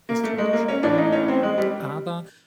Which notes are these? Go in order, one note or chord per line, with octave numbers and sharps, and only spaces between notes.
A#3
A3
G#3
A#3
C#4
A2 E3 D4
D#4
C#4
C4
G#3
G3